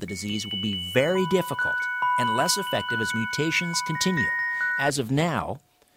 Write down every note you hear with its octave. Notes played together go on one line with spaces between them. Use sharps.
C#7
F#7
F#7
F#7
F#6
B5
B5
F#6
C#7
B5
F#7
B5
F#7
F#6
C#7
C#7
C#7
B5
A#6
A#6
A#6
F#6